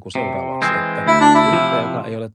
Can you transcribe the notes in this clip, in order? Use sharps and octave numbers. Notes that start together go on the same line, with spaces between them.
C3
E3 G#3 C4
D2 E4
D4
E4
C3 F3